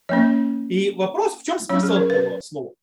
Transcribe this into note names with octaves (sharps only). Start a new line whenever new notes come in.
F3 A#3 C#4 C#5
F#3 C#4 C#5
G#4
A#4
B4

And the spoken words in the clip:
И вопрос, в чем смысл этого слова?